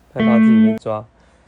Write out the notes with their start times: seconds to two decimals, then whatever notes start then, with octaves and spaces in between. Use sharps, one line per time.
0.20 A3